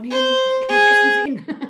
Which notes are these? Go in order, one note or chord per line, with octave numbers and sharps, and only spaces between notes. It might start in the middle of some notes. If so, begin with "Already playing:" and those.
C5
G#4